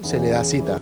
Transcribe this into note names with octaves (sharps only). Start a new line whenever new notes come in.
E2 C#3 E3 G#4
C#3 E3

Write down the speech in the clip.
se le da cita.